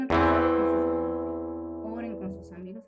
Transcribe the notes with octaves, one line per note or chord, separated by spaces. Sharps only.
E2 E3 C4